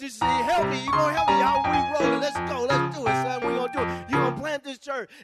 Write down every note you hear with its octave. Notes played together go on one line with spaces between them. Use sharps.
E2 A#5
C3 G3
C#6
C#3 C6
G#5
G3 C#4 A#5
A#5
G#5
F2 G5
G#5
E3 A#3 C#4
F2
C#3 F3
C3 G5
F3 A#3
F2
C#3 F3 A#3